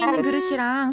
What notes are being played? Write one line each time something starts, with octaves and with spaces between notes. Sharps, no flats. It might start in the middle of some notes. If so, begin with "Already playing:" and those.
A#3
C#4
C4
D#3
F#4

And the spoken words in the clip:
있는 그릇이랑